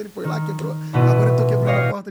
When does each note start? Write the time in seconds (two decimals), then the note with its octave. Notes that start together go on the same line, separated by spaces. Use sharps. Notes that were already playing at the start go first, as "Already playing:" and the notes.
0.24 D#3
0.93 A1 B2 E4 D#7
1.67 G4 C#5 D#5 F5